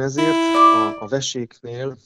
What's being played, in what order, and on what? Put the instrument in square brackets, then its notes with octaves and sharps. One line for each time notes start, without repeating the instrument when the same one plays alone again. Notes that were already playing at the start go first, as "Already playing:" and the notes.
[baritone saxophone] E4
[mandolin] D5 D6